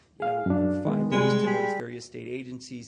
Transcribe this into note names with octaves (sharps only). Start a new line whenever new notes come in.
G#4 F5
F#2 D4
D#3 G#3 B3
C3 G3 G#3
G3 G#4